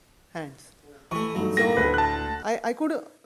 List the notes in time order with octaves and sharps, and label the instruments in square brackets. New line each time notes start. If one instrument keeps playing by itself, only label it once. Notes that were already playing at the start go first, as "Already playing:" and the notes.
[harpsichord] E3 A3 [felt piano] C#6
[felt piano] G2 A3 D#4 [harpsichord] F#3
[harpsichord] A2 F#4 [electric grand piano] A#6
[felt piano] D2 [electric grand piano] B4
[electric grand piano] A5 F#6